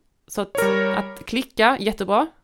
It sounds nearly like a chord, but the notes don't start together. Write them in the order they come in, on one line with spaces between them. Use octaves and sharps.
C#5 A#4 G3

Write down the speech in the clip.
så att, att klicka, jättebra,